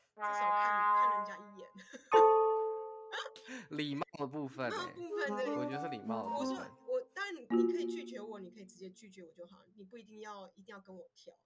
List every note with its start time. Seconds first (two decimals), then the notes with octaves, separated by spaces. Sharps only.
0.20 G#3
2.12 A4 C5 A5 C#6 D#6
5.10 G#4
5.27 G#3
5.45 D4
5.72 F#5
6.05 A3
6.25 A#5
6.39 C4
7.50 A#3 F4 F#4